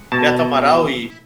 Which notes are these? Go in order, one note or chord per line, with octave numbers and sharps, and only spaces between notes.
B2 A5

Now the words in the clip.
Beto Amaral e,